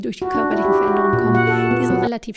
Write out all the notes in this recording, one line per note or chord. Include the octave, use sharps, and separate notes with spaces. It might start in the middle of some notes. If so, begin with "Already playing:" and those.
F#4
D4
E4
G4
F#4
A#2
F#5
A4
B3
F#3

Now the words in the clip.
durch die körperlichen Veränderungen kommen, die sind relativ